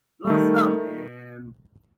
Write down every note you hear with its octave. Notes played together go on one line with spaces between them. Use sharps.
D#3 G3 A3